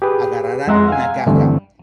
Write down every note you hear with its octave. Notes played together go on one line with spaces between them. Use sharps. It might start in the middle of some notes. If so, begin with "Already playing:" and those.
G4 G#4 B4
F2 G#3 E5 F#5 A#5 C6
F5 G#5
G2 D3 E3 A3 C4